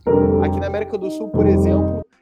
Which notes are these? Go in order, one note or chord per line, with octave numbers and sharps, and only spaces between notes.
F1 F2 D3 G3 A#4
A4
G4
D#4
F1 F2 D#3 G3
D#4